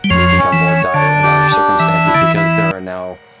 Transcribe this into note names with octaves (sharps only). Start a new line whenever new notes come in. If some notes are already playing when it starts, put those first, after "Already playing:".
G3
F2 F3 C#5
C#4
E3
C#5
D3 D4
G4
D4
E3 E5
E4
D3
E3
E4